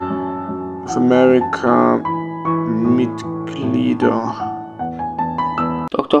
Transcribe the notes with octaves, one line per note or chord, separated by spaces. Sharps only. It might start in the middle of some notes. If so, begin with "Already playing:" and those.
Already playing: F#2 A5 E6
F#2
F#2
E3 F#5
G#5
F#2
A5
E3 G#5
E3 B5
E3 C#6
A2
E3
A2
A2 A5
A2 F#5
E2 F#5
G#5
E2 A5
B5
E2 E6